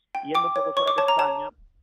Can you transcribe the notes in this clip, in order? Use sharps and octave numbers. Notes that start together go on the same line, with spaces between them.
G5
G5 D6
C#5
C#5 C#6
D6
C#5 A5
A#5
C#5 A5